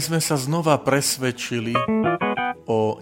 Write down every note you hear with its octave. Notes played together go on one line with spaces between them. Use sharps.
C#5 D#5
A3
E3 F4 D5
G#3 B3 B4 C#5
B3 F#5 G5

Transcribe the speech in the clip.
sme sa znova presvedčili o